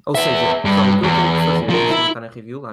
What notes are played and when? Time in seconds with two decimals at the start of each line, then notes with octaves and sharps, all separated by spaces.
0.15 B3 E5
0.65 G2
1.03 E2
1.70 F3 A#4
1.90 E4